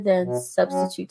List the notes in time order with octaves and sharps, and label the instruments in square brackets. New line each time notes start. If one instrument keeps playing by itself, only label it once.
[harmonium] B2
F#3 C#4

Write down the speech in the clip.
than substitute